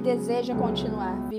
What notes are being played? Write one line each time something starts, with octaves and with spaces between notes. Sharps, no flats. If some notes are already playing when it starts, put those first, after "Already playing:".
Already playing: C#3 F#3 B3 F#4
C#2 B2 F#3 A3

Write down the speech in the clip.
deseja continuar